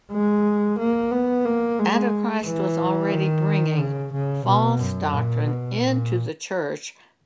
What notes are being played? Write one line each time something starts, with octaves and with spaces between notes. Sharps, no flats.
G#3
A#3
B3
A#3
G#3
E3
D#3
C#3
C#3
B2
F#2
A#2
B2
A#2